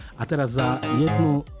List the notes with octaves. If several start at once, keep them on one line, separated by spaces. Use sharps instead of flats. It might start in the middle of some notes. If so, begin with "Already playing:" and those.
D#3
D#3
G#2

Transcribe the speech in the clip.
A teraz za jednu